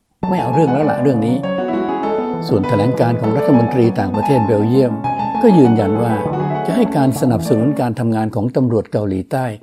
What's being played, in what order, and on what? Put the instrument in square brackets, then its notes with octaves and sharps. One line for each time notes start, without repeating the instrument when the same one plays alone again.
[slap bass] F#3 [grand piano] A5
[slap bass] A3 [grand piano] G#5
[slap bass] E3 [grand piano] G#5
[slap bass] G#3 [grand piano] F#5
[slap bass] G#3 [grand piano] D5
[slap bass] B3
C#3
F#3
[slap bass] F#3 [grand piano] C#5
[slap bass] B3 [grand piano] F#4
[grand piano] E4
[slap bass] G#3 [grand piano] F#4
[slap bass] C#4 [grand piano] G#4
[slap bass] G#3 [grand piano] A4
[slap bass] B3
E3
B3
[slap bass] D3 [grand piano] B4
[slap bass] G#3
E3
G#3
[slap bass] F#3 [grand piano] A4
[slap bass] A3 [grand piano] D5
[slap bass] F#3 [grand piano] G#5
[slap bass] B3
F#3
B3
[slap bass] G#3 [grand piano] A5
[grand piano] G#5
[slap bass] C#4 [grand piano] A5
[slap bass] G#3
B3
G#3
C#4
[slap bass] B2 [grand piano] G#5
[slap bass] G#3 [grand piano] A5
[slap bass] A3 [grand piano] G#5
[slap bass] D4 [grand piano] G#5
[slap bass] F#3 [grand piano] F#5
[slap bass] A3 [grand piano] A4
[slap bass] F#3 [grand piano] G#4
[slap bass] A3 [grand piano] B4
[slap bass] D3
[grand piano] F#4
[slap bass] F#3 [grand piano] G#4
[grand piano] E5
[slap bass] A3 [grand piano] F#5
[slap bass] C#4 [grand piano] E5
[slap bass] A3
C#4
C#3
E3
[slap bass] A3 [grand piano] D5
[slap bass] C#4